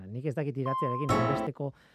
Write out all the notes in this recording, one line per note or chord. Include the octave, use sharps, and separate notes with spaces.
C6
A#1 A3 C4 E4 G#4 C#5 E6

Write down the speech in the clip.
Nik ez dakit iratzearekin hainbesteko